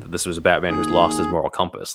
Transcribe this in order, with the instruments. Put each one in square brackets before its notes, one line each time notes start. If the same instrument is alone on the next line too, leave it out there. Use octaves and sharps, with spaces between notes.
[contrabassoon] D#2 [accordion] G#4